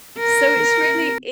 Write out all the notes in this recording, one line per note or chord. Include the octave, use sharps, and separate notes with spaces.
A#4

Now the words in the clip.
So it's really Mhm.